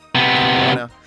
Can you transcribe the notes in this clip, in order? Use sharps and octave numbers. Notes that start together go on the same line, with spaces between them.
C3 B3